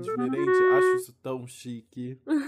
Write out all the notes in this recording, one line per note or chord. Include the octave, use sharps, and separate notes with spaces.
A4
B3
C4
F4
F#4